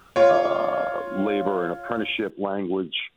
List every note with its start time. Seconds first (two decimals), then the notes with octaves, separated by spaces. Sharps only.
0.16 F4 C#5